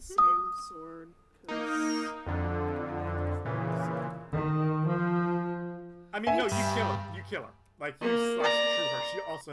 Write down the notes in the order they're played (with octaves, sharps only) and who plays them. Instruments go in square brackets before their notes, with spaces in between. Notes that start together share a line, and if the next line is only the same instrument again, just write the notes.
[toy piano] D#6
[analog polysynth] A#3 D#4
F2 D3
A#2 C#3 E3
[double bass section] D#3
F3
[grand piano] E5 G#5
[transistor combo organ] G2
[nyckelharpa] A#3
D5 A#5